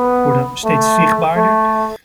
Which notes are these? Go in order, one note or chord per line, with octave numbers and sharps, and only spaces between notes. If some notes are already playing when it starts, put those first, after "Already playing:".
Already playing: B3
A3
A3